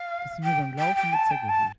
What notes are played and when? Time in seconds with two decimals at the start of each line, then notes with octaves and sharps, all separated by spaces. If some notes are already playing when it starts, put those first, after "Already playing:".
Already playing: F5
0.43 G5
0.78 G5
0.96 G5
1.13 A5
1.31 G5
1.49 A5